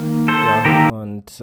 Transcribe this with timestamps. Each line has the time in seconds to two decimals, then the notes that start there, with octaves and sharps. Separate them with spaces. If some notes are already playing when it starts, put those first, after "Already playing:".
Already playing: D#3 A#3
0.28 A4 C5
0.65 D#3 A#3 G4 A#4